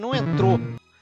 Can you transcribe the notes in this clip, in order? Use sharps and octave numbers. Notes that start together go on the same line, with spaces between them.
D3
C#3
E3
D3
A#2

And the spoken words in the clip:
não entrou.